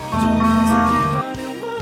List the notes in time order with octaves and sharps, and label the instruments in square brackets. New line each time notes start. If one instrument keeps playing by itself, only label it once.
[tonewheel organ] E2 C3 E3 G3 B3 [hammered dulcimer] A3
[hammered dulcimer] A3
A#3
[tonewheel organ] D3 G3